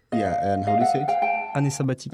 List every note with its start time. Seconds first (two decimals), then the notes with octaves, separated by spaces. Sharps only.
0.12 D#5 F5
0.67 D#5 F5
0.80 E5 F#5
1.08 F5 G5
1.22 G5 A5